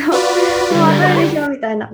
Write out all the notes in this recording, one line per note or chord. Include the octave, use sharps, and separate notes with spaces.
F4 F#4 B4 D5
D3 G3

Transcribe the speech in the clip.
もうわかるでしょみたいな。